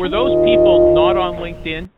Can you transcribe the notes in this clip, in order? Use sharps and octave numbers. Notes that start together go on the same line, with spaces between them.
D#2 F4 D#5